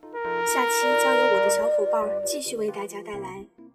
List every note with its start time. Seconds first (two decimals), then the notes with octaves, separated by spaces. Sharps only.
0.15 A#4
0.82 D5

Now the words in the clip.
下期将由我的小伙伴继续为大家带来